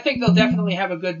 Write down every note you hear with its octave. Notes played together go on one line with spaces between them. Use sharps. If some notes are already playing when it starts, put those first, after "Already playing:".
B3
F3
B3
F3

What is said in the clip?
think they'll definitely have a good